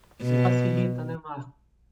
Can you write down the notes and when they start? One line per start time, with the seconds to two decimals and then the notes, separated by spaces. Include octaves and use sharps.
0.22 B2